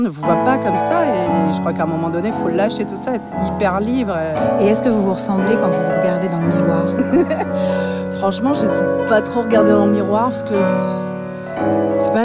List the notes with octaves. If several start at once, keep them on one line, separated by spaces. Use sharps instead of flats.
A2 E3 A3 G#5 B5
G#5
D5 F#5
D5 F#5
F#5 A5
A5
F#2 D3 F#3 E5 G#5
C#3 E3 G#3 B3 F#5 A5
E2 D3 F#3 E5 G#5
B2 A3 C#4 D5 F#5
C#3 G#3 D4 B4
C#5
D5 F#5
C#5 E5
F#2 E3 G#3 D4 D5
C#5
B4
C#5
C#5
B4
F#2 D3 F#3 C#4 D5
C#5
B4
C#5
F#2 C#3 E3 D5
C#5
B4
C#5
B4
A2 E3 G#3 B3 C#5
D3 F#3 B3 D4 C#5
E5
G#2 E3 G#3 C#4 E4 D5 F#5
B4 D5
D5
C#5 E5
G#5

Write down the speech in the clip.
ne vous voient pas comme ça. Et je crois qu'à un moment donné, il faut lâcher tout ça, être hyper libre. Et, est-ce que vous vous ressemblez quand vous vous regardez dans le miroir? Franchement, j'essaie de pas trop regarder dans le miroir parce que c'est pas